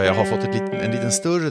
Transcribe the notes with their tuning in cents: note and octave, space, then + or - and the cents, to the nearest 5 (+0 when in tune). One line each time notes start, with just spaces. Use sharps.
G3 -15
G3 -5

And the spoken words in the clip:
jag jag har fått ett liten, en liten större